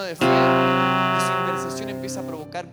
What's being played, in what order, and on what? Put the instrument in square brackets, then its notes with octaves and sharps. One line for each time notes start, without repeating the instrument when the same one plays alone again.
[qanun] C3 F4 [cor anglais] F#3